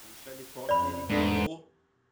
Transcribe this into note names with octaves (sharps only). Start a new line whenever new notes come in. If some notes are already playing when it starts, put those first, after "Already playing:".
F2 D5 B5
E2 G#2 A3 D4